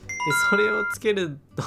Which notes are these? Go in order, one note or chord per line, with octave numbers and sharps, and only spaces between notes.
C7
B5
F6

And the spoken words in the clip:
でそれをつける